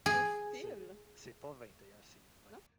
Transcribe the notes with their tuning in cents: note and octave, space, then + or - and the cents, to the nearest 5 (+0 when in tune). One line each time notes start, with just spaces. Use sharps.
G#4 +0